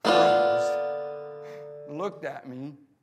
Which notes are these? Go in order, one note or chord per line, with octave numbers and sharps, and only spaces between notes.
D3 A#3 B3 D4 F4 D5